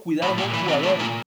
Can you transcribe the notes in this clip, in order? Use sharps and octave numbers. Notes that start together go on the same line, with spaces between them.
A2
A#2
E3
C3
A2
A#2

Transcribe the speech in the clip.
cuidar o no un jugador,